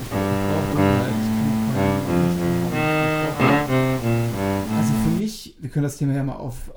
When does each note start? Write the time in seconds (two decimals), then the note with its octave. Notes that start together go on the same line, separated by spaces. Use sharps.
0.11 G2
0.76 G2
1.08 A2
1.74 G2
2.07 F2
2.39 F2
2.72 D#3
3.36 D3
3.69 C3
4.02 A#2
4.34 G2
4.68 A2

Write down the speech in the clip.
Ich, ich brauche Dunkelheit. Ich kann auch kein Licht haben. Also ich brauche. Also für mich, wir können das Thema ja mal, auf,